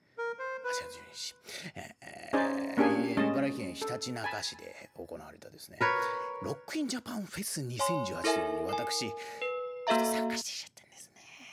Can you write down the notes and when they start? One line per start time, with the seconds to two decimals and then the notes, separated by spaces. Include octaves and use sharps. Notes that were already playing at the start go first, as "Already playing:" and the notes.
0.18 A#4
0.39 C5
0.64 B4
2.33 C#4 D#4 G#4 C5 D5 G#5
2.77 A#3 C#4 D4 G4 G#4 G#5
3.17 G#3 C#4 D#5 A5
3.82 A4
4.24 G#5 A5 B5
5.81 A#4 B4 C#5
7.79 C#5 G#5 C6
8.24 E4 A4 A#4 E5 G#5
8.69 A#4 G#5
9.42 B4
9.87 A#3 F#4 A4 E5 F5 A#5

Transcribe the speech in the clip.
8月12日、えー、茨城県ひたちなか市で行われたですね、ロックインジャパンフェス2018というのに私、ちょっと参加してきちゃったんですね。